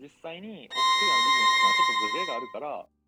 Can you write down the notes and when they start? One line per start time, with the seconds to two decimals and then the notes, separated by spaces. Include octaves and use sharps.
0.73 C6 A#6